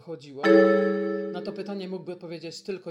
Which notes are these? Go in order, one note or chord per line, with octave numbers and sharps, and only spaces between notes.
G3 E4 G#4 A4 C#5